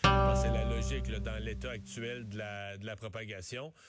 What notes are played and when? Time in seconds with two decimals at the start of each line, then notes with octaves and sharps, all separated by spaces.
0.04 B1 G3